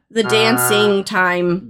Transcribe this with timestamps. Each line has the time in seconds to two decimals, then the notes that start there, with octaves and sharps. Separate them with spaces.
0.24 B2 F6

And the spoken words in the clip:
the dancing time.